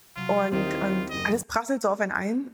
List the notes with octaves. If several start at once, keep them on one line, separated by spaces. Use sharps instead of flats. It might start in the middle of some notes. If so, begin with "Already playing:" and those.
C3 F#3 F4
D#2 D#3 C4 E4 F4 G4
F#1 D#5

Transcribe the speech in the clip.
und, und alles prasselt so auf einen ein.